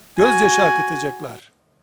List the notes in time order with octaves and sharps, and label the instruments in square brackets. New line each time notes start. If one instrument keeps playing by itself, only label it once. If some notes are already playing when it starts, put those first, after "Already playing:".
[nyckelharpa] F#4 G#5